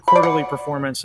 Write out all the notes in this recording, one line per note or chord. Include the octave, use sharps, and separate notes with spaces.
B5
D5
F#5